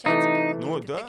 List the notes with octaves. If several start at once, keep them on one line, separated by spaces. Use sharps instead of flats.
C3 E3 A3 D#4